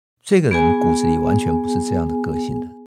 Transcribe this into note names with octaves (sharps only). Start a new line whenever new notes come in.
B3 G#4 G#5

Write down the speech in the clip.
这个人骨子里完全不是这样的个性的，